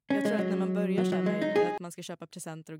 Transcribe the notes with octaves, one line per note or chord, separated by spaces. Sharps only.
C#4
G#3
F#3
F#3
F#3
G#3
D#4
G#4